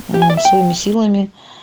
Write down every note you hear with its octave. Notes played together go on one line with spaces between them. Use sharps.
G4
G#5
D5
E5
G5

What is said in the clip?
своими силами